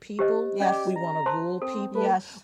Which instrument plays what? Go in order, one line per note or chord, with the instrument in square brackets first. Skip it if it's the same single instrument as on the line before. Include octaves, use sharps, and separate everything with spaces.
[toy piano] G4 C5 D#5
[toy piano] C#4 D5 D#5 [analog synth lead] G4
[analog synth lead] A#5
[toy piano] C5 A5 C6
[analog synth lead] C4 [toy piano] A4
[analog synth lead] B4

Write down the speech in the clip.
people. Yes. We want to rule people. Yes.